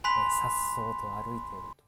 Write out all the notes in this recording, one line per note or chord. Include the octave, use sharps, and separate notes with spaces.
G#5 B5 C6 F#6 B6 F7